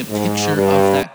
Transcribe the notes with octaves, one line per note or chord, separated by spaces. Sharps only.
G#2
G2